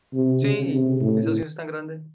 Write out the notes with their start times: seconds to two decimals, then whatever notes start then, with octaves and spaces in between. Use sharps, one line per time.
0.14 C3
0.43 C#3
0.71 C3
1.01 A2